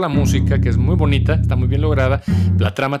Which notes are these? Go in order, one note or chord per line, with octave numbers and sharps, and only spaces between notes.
D#2 A2 F#3 C#4
F#2 F3 G#3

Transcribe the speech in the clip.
la música, que es muy bonita, está muy bien lograda, la trama